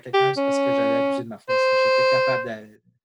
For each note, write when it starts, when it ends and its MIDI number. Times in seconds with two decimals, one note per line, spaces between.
0.14 0.30 67
0.37 1.18 61
1.49 2.44 72